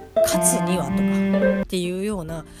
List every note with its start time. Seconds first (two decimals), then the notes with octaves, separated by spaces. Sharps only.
0.16 E5
0.30 F3
0.87 G3
1.33 D5
1.42 C5